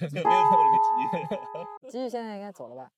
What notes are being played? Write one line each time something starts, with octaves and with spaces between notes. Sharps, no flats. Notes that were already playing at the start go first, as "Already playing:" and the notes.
G#4 A5 B5